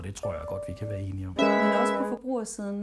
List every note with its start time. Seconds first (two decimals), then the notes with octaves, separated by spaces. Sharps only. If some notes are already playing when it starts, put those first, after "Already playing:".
0.23 D5
1.39 G#3 C#4 A#4 B4 E5